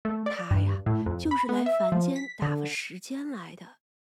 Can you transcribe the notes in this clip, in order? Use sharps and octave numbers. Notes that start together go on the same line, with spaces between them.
A3
D5
G2
A2
F2
B5
B3
E5
F3
B6
D3